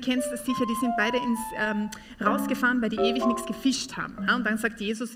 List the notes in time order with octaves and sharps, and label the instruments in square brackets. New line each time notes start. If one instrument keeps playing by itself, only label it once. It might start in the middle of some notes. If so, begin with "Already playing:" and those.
[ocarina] D5
C6
F5
B5
A5
[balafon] G#3 C#4 C5 D5 C#6
G4 C#5 F5
F4 E5 G5 C6 C#6
G3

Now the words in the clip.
kennt das sicher, die sind beide ins, ähm, rausgefahren, weil die ewig nichts gefischt haben. Und dann sagt Jesus,